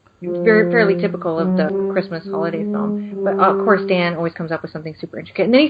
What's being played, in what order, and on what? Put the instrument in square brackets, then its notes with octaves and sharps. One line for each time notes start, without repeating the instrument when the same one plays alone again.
[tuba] F3
F#3
G3
G3
G#3
G3